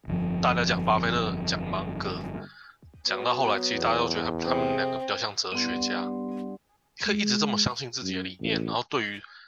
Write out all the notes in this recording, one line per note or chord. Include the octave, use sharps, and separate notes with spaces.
G1 F2 C#3 F3
F#3 B3
E2
C3 C4 G#4
G2 B3 F#5 C6
G#3
F#2
A1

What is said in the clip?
大家讲巴菲特、讲芒格，讲到后来，其实大家都觉得他他们两个比较像哲学家，可以一直这么相信自己的理念，然后对于